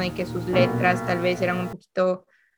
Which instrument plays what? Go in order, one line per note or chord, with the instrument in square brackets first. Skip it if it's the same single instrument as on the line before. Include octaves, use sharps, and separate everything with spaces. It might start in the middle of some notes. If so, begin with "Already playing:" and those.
Already playing: [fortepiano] D#2 [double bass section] A#2
[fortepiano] B1 B2 A#3
[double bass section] A#2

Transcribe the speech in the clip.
de que sus letras tal vez eran un poquito